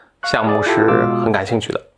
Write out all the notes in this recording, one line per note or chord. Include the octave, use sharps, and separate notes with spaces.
F5 C#6 F#6
G#4 D5
E4 F4 G4 A4
B2 G#3 F4 D6 E6